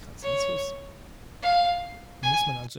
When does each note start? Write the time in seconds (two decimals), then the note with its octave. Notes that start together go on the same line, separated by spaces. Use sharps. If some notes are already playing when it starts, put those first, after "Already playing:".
0.22 C#5
1.43 F5
2.23 G#5